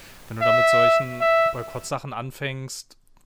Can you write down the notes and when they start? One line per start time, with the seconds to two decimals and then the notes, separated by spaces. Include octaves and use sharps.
0.42 E5
1.21 E5